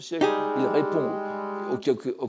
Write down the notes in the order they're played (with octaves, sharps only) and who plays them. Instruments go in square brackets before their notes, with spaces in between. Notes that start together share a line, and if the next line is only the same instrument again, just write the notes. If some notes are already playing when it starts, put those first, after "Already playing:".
[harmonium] G3 G#3 [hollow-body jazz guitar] D#4 G4 G#4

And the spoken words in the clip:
siècle. Il répond au, au,